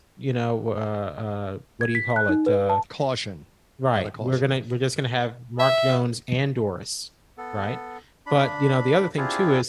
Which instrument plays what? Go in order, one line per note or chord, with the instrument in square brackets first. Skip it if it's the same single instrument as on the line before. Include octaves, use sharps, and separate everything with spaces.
[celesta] G#6
B6
F#6
D#4
B4
A5
[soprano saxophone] E5
[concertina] B3 A4
D4 B5
C4 D4 E4 F4 G4 G#4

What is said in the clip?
you know, uh, uh, what do you call it? Uh, caution. Right. Caution. We're gonna we're just gonna have Mark Jones and Doris, right? But you know, the other thing too is